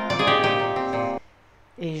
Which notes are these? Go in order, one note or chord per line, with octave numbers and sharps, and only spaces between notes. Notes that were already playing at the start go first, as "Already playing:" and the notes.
Already playing: C4 F4 A#4 C5
A#2 D5
G#4
D#4 G4
A#2 G4
A#2
C4
A#2